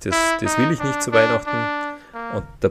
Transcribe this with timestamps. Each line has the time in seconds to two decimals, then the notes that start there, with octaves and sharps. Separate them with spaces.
0.11 E4
0.45 D#4
0.79 D4
1.12 D4
1.46 D4
2.14 A#3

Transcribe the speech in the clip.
das, das will ich nicht zu Weihnachten. Und der